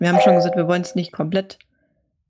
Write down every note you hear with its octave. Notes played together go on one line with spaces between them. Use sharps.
C5 D#5 F#5 G5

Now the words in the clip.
Wir haben schon gesagt, wir wollen es nicht komplett